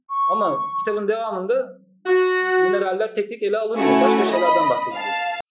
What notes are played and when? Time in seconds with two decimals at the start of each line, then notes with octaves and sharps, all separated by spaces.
0.09 C#6
2.06 F#4
3.74 A3 C#4 E4 F#4 G#5
4.27 D#5 B5
4.93 F5 A5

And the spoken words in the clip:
Ama kitabın devamında mineraller tek tek ele alınmıyor. Başka şeylerden bahsediliyor.